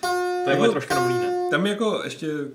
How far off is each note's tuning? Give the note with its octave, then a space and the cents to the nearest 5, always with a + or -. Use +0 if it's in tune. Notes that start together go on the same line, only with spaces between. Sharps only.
F4 +45
F4 +40